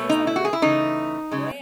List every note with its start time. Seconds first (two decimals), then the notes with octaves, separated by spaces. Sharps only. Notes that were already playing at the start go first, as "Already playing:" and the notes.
Already playing: B2 A3
0.09 D#4
0.27 E4
0.36 F#4
0.45 G#4
0.53 E4
0.62 C#3 E3 A3 D#4
1.31 C#3 G#3